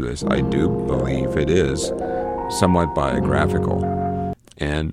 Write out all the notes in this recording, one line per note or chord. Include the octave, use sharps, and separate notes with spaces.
C2 C3 F3 G#3 A#4
C5
A#4
C5
F#5
G#5
A#5
F#2 C#3 F#3 A#3
F5